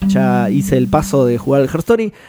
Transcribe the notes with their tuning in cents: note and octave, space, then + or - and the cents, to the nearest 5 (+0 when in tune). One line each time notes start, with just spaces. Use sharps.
G3 -15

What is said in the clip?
Ya hice el paso de jugar al Her Story.